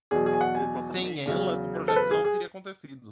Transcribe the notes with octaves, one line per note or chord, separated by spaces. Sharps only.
E2 B2 F#3 G#4
G#4
G#5
F#5
G#5
E2 C#3 F#3
A4
B4
G#4
G#4